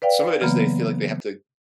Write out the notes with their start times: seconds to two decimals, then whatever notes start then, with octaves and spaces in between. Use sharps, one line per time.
0.02 B4 D5 F5 G5
0.41 C#3 E3 F#3 A#3 B3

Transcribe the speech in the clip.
some of it is they feel like they have to